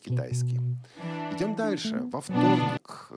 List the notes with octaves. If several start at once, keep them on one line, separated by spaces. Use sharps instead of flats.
B2
B2
E3 D4
D4
A3
B3
B2 F#3 B3 D4
E3
D3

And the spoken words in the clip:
китайский. Идем дальше. Во вторник,